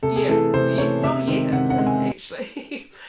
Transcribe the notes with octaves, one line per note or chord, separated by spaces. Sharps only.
C3 A4
G#4
E3 A3 A4
C3 C5
E3 A3 C#5
C3 E5
D#3 G#3 C4
C3 F#5
F#5
D#3 G#3 C4
G#5